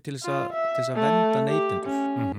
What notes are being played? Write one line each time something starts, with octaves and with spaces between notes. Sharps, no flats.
F4
E5
A3
G4
C#4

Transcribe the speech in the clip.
til þess að, til þess að venda neytendur uh -huh.